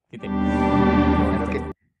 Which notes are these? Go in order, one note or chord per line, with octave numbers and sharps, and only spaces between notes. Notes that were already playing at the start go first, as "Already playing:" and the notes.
D#2 B2 G3 D4 G4